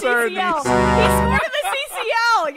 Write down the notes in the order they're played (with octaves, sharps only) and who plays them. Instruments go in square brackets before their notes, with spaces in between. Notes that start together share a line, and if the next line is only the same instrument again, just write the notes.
[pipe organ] D2 G3 A#5 [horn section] B2